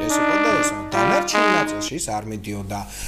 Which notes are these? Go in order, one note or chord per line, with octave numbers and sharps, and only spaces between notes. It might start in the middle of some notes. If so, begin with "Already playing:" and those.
Already playing: D#4
D4
G3 F4
G#3 D#4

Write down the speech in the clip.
ეს იყო და ეს დანარჩენ ნაწილში ის არ მედიოდა.